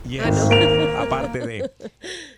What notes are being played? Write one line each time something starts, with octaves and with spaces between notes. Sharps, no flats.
G#1
A#3 D7 F7